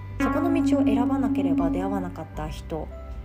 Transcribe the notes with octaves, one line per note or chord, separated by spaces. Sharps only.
C4 C#4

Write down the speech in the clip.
そこの道を選ばなければ出会わなかった人